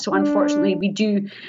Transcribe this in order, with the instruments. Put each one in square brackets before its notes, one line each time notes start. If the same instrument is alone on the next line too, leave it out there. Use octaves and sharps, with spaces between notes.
[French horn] D4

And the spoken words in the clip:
So unfortunately, we do